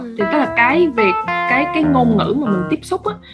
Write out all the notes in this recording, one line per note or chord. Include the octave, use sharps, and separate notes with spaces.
E4
A4
F4
E2
D#3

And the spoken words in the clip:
Ừ. thì tức là cái việc cái cái ngôn ngữ mà mình tiếp xúc á